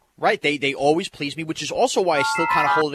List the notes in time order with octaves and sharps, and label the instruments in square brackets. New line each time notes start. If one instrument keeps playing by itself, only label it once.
[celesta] A5 C#6 F6
A#5 E6 F6 B6 C7 E7
B5 C6 A6 B6 D#7
G#5 B5 D6 D#6 F6 G6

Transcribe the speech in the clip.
Right. They they always please me, which is also why I still kind of hold it